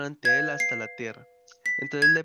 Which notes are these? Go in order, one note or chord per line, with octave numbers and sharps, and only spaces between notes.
B4 F5 G#6
C7
B6
G#6